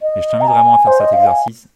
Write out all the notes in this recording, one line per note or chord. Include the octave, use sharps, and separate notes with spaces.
D#5
A#5
G#5
C5
D#5
F5
G#5